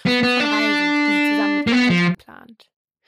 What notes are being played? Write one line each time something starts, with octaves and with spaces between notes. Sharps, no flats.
B3
B3
D4
A#3
B3
F3